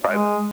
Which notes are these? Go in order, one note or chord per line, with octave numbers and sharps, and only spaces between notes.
G#3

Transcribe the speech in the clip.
So,